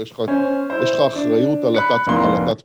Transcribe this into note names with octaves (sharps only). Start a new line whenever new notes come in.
C#4 C5
E4 C5
D4
B5 F#6 C#7
F1 A2 A#3 D#4 C6 G7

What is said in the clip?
יש לך, יש לך אחריות על התת, על התת